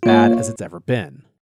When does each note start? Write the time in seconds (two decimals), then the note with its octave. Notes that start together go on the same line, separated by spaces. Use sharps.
0.03 F4
0.06 A#3
0.09 C#5